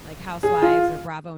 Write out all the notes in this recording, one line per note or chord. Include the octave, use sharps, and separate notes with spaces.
G#4
F4